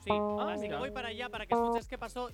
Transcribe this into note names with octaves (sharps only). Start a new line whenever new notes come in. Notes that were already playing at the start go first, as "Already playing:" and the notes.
G#3
A#3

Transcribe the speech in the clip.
Sí, Ah, así mira. que voy para allá para que escuches qué pasó.